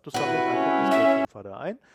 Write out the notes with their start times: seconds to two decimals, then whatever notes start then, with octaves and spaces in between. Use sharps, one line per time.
0.14 C3 A3 E4 F#4 B4
0.52 C#4
0.91 E5